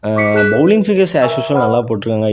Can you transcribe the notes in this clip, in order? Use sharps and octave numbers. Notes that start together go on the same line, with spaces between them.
C#6 D6 B6 C#7
G#4 A5 F#6 B6 E7
B4
A#4 E5 G#5 A#5 C#6 E6
B4 F#5 B5 F6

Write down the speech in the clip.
பவுலிங் ஃபிகர்ஸ் ஆஸ் யூஷுவல் நல்லா போட்டிருக்காங்க.